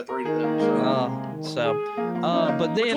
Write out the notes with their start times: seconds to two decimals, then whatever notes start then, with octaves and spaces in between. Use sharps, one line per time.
0.09 A#4
0.25 D#3 G#4
0.44 A#3
0.60 G#3 A#3
0.95 C3
1.29 D#3
1.63 G#4
1.97 F3 A#3
2.15 A#3
2.32 C#4 D#4
2.48 A#3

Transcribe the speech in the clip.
of three to them. So Uh, so, uh, but which then